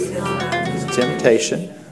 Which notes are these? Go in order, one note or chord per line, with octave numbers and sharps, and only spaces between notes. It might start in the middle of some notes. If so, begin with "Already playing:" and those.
Already playing: F2 C3 E3 G3
G4
F#4
F4
F2 C#3 E3 A3 C#4 F#4
G4
F#4